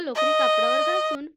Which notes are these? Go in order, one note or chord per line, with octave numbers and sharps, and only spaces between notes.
D#5